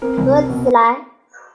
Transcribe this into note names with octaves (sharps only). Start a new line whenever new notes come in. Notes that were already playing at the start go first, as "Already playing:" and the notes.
C4 A#4
C2
G3
B2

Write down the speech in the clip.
合起来除